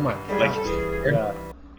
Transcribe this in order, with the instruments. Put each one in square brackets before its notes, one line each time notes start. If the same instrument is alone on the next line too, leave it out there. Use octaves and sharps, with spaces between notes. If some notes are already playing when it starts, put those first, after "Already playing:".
Already playing: [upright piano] G#1 G2
[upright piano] G3 [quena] G#4
[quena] A4
[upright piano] E3 [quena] G#4